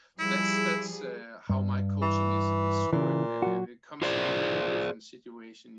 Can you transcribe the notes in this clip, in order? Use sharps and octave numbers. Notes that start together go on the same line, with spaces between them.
F3 G3 E4 G#4
G2
E3
A#2 C#3 E3
F#3 F#4
F4 G#4 C5 D5